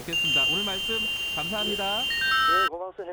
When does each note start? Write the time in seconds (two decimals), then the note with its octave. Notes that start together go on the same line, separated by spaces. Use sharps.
0.13 F7
0.25 G7
0.34 F7
1.17 F7
1.58 G7
2.00 F7
2.10 A#6
2.21 G6
2.31 E6